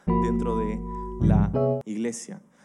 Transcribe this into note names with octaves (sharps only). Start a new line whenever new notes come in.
G1 F3 A#3 F#4 B5
A1 G2 A#2 C#3 E3 G3
C3 B3 G#4 C#5 E5